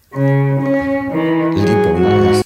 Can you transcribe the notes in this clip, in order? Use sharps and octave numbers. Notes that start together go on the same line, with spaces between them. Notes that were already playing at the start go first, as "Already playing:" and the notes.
C#3
C#4
D#3 E3
F#3 G#4
G#2 F#4